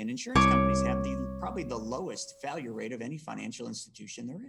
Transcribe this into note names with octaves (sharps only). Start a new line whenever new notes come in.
C2 C#5 D6